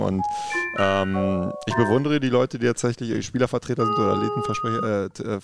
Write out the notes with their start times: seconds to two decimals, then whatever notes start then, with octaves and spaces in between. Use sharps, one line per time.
0.19 G#5
0.50 F4 C6 A6 D7
0.76 E6 F#6 A#6 F7
1.14 C5 D5 F#5 C#6
1.70 F#4 E5 A#5 C6 G6 A6
3.80 G#4 D#6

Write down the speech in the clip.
Und ähm, ich bewundere die Leute, die tatsächlich Spielervertreter sind oder Athletenvertreter